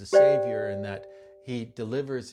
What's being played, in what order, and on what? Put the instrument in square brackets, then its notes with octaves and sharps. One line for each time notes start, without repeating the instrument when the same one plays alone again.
[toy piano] G4 C5 D5 G5